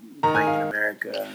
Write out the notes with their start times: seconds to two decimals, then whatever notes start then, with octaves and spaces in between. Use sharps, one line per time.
0.23 D#3 A#5
0.35 G#5
0.47 F5